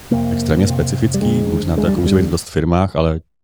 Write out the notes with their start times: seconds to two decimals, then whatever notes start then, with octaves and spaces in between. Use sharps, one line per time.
0.11 F2 C3 A#3
0.67 F2 C3
1.14 G3
1.21 F2 D3 G#3
1.77 D2 D3 G#3
1.87 G3
1.96 F3
2.06 G3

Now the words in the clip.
extrémně specifický, možná to jako může být v dost firmách, ale